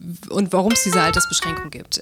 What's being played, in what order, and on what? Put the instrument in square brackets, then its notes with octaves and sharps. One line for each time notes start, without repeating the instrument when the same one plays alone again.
[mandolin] C5
A4
F6
F#4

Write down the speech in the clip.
und warum es diese Altersbeschränkung gibt.